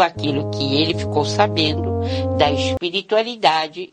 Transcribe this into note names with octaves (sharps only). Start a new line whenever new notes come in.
G#2 G#3
A#2
G#2
G#2 G#3
F#2
G#2
F#2 A#3
C4
F#2 C4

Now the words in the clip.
aquilo que ele ficou sabendo da espiritualidade